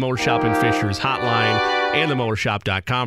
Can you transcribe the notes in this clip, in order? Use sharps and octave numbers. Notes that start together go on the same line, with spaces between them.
F3 A#3 D#4 G4
D4 F#4 G4 B4 D5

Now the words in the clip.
Mower Shop and Fishers hotline and the mowershop.com